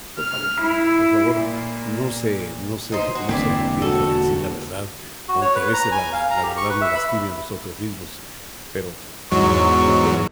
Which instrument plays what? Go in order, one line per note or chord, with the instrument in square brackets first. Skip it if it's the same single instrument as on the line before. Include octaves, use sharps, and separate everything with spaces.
[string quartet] F6
E4
A#2
[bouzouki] D#4 C5
F#4
[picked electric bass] E1 D3 A#3 [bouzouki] C4 E4 D5
[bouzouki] F#4 A4
[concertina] F#4
C#5
B4
A#5
G#5
F5
A#5
G4
C#6
B4
E5
B5
[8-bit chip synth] E2 G#2 F#3 [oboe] C#6